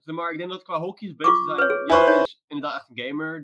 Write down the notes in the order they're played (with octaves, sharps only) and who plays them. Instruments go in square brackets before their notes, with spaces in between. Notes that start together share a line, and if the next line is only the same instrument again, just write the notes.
[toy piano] F4 C#6 D6
B4 C#5
G#4
[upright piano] E4 B4 C5 [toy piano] G#5 C#6
[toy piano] D#4 C#5